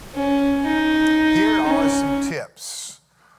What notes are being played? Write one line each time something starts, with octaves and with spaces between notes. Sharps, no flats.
C#4
D#4
C#4